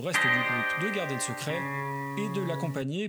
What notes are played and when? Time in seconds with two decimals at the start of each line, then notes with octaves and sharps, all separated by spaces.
0.14 D4 G4 C5 D#5
1.49 C#3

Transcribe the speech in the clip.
reste du groupe de garder le secret et de l'accompagner